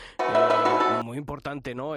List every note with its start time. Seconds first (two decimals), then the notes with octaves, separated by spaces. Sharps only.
0.19 A3 F#4 B4
0.35 B4 E5
0.43 A3
0.50 B4 E5
0.65 B2 F#4 B4
0.80 E4 A4